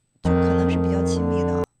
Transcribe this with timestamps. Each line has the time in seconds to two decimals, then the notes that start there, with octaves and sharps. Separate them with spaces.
0.25 F2 D#3
0.72 D#3
1.16 D3